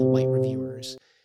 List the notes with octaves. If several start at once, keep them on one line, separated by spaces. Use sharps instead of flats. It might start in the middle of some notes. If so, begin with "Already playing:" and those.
Already playing: C3